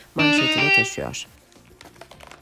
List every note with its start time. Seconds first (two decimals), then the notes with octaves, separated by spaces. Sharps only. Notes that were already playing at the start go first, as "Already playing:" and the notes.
0.19 D4
0.38 D#4
0.58 G4